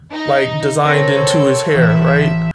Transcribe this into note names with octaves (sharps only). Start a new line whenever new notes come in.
D#4
C4 A4 A#4 C#5 A#6
A1 E5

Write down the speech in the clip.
like designed into his hair, right?